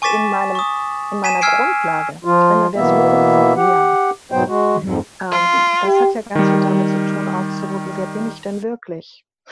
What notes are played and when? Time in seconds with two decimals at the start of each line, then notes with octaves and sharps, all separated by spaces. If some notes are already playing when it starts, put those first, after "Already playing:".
0.02 G#5 C#6 D6 A6 B6 E7
0.55 C#6 D#6
1.24 G#5 B6 D#7 E7
1.41 G#5 E6 F6 G#6 C7 D7
2.25 F3 F4
2.76 B2 E3 A#3 B3 E5
3.56 G4 F#5
4.32 G#2 B2 F#3 B3 C5 G5
4.48 G#3 F#4
4.83 F2 G#2
5.31 F4
5.86 G4
6.35 D#3 G3